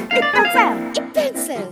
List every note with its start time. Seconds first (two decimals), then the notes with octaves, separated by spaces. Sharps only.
0.11 F5
0.22 D5
0.33 G#4
0.45 F5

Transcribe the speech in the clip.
I bensin. I pensel.